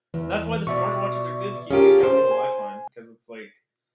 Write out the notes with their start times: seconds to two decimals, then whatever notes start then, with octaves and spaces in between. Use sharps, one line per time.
0.14 E2 E3
0.67 B2 D5 E5 C#6
1.71 C#4 F4 G4 G#4 A#4
2.03 C5
2.31 G#5